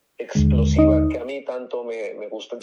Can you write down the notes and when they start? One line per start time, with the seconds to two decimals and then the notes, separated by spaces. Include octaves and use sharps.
0.35 D#2 D3 G#3
0.78 D#4 D#5